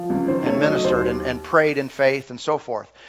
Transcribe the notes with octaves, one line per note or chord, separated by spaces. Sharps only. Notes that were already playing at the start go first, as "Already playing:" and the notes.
Already playing: F3
C#2
D#3 C5
A3 C#5
F#3 D#5
D#2 C5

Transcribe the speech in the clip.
and ministered and, and prayed in faith and so forth.